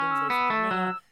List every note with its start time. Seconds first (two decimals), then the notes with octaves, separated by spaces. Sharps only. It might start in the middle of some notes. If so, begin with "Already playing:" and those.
Already playing: C#4
0.10 E6
0.30 B3
0.50 A3
0.71 F#3